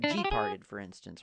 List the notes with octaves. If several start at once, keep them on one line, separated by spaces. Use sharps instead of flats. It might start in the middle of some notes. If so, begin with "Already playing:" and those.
D4
E4
F4
G4
G#4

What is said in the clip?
gparted for instance.